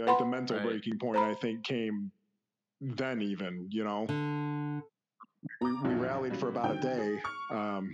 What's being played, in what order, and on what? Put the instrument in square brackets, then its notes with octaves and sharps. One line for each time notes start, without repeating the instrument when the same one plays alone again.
[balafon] B4 F#5 B5 C6
C5 A#5 B5
[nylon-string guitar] D3
[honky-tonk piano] A#5 D6
A#1 F2 A#2 D#3 F#3
C#3 F#3 G3
D3 D#3 F#3 C4 G5
G#4
C#6 F6